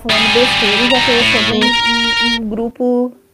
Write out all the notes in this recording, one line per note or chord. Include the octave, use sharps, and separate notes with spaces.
G3 G#4
G3 A#5
A2
A#4